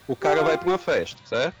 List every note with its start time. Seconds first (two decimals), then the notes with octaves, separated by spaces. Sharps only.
0.21 G4
0.36 F4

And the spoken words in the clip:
O cara vai para uma festa, certo?